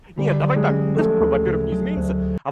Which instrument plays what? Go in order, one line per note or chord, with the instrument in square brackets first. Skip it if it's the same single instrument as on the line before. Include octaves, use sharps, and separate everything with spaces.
[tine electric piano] D3 [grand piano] G3
[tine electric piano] F#3
[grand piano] G#3
[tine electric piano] C#4
[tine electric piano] F3 [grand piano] A3
[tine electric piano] D2
C#3
F#3
D2